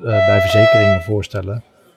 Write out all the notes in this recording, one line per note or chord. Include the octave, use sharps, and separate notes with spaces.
E5
E5